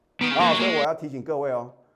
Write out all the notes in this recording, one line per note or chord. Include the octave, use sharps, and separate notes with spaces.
D#3 B3
C#3
E3 A#3
F#3
G#3 A#3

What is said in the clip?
啊。所以我要提醒各位哦。